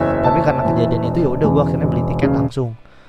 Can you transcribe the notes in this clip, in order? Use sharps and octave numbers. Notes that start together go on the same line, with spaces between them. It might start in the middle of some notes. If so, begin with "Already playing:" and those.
Already playing: F#1 E2 E3 C#5 E5
F#1 A5
E2 E3
E1
E2 C#3
E1
C#3